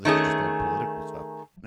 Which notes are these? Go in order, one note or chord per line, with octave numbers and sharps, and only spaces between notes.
D#3 A3 C#4 G#4